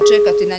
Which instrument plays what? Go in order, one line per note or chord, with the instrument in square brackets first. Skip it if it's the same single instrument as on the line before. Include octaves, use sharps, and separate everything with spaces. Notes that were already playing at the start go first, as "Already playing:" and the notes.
[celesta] G#4